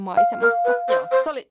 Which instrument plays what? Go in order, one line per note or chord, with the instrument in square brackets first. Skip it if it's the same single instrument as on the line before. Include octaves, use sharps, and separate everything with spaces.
[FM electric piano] F5
[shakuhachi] A#4
B4
C5
C5